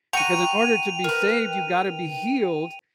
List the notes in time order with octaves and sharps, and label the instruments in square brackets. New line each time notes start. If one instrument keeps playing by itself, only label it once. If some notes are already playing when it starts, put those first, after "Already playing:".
[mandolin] F#5 A#5 C#6 [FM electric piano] G5 [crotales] D#7 F7
[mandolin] A#4 B4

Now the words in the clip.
because in order to be saved, you got to be healed